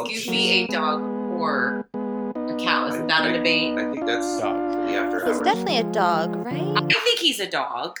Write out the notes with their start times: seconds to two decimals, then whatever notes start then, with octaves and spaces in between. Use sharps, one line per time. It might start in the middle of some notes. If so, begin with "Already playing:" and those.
0.28 F#3 A#3
0.69 G#3 B3
1.94 G#3 B3
2.35 B3 D#4
3.18 B3 D#4
3.97 D#4
4.02 D4 F4
4.43 D4 F4
5.23 F4
5.26 B3 D#4
5.40 A#3 D4
5.53 F#3 A#3
5.68 F3 G#3
6.51 D3 F3